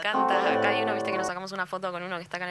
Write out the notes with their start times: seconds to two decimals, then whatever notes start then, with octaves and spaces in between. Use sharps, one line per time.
0.13 A3 C4 F#4
0.31 G4 D5 F#5
0.44 A2 C3 B4 D5
0.68 B5
1.12 F#4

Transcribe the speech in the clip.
encanta. Acá hay uno, viste, que nos sacamos una foto con uno que está acá en